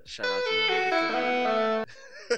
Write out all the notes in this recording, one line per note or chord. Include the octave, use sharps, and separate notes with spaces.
B4
A4
F#4
E4
A3
B3
A3